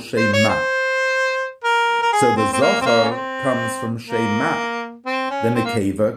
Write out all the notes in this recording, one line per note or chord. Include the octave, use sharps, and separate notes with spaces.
C5
C#5
C5
A#4
A#4
G#4
C4
C4
A#3
C4
A#3
C#4
C4
A#3
C4
C#4
C4
A#3